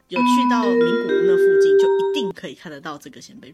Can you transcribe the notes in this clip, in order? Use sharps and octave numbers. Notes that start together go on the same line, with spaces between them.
B3
A#4
F4
G4
A#5